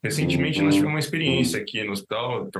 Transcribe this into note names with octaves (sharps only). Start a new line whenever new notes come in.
F2
F2
G2
F2
E2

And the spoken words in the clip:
Recentemente nós tivemos uma experiência aqui no hospital, Dr.